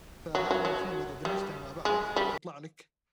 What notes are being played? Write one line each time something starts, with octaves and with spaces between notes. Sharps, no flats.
F#3
F#3
F#3
G3
G#3
G3